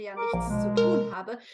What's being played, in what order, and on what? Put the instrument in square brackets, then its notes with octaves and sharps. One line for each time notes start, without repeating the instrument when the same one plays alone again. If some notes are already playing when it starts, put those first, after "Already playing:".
[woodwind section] A#4 D6
[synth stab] A#1 [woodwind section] A#3
[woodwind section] B2 G#3
[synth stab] A#4